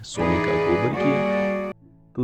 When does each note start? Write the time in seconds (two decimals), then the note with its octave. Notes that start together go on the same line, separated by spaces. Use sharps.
0.17 E3 D#4 G#4 B4 D5
0.95 G3 A#3 F#4 G#4 D5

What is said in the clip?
सोने का गोबर किया तो